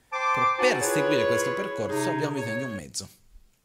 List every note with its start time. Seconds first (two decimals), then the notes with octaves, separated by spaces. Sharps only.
0.13 C5 G5 A5 C6 D6
0.58 D#4 F#4 C5 F#5 G#5 A5
0.81 E4 F4 G#4 B4 C#5
1.89 C3 D#4 G#4
2.38 C#5